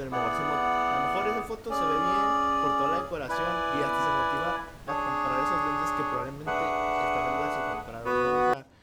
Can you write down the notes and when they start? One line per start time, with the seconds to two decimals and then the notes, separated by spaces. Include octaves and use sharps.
0.11 B3 E4 G#4 D5 F#5
1.69 C#4 G#4 D5
3.29 E4 B4 D5 G#5
4.88 D4 G#4 C#5
6.46 A3 D4 G#4 B4 F#5
8.05 B3 F#4 B4